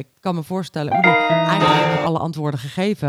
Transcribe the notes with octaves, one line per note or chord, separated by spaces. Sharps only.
F5 G5
D#4 A#4 F5 A#5 B5
E3 E5
A#2 D3 C4 G#4 A4 C5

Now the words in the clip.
Ik kan me voorstellen, ik bedoel, eigenlijk heb je alle antwoorden gegeven...